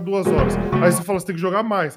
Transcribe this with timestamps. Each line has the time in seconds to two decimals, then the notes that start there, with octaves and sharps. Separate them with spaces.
0.25 A#2 F#3 G#3
0.38 E1 G3
0.72 B1 C#3 F#3 A3 C#6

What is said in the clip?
duas horas? Aí você fala, você tem que jogar mais.